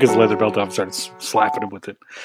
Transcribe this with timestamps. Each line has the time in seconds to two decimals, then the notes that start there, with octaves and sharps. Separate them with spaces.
0.07 F#3 F#4 A4
1.36 F#5 A5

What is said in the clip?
his leather belt off and started slapping him with it.